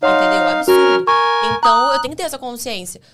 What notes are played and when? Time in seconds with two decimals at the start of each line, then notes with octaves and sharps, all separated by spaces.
0.03 D#4 C#5 F5 F#5 C6
0.68 C#4 F#4 A#4 F6
1.07 A#4 G#5 C#6
1.63 A#5 D#6 F#6